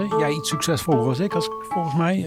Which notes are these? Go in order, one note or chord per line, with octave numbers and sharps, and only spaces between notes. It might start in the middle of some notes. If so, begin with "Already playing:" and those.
Already playing: C#3 A5 C#6
A3 D6
E4 D6
A3
A3 C#6
C#6
E4 G#5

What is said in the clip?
Jij iets succesvoller als ik, als, volgens mij.